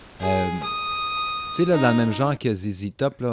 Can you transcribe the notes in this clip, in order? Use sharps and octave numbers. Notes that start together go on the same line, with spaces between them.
G#4
D#6
D#4